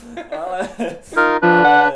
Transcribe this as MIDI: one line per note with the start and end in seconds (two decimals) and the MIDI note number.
1.17 1.37 63
1.17 1.37 65
1.17 1.37 70
1.42 1.60 53
1.42 1.88 62
1.42 1.88 71
1.64 1.82 78